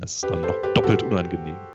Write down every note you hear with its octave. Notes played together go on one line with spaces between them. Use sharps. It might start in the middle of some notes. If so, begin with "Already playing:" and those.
G4 B4
B4
A4 C5
G4 B4
G4
F#4 A4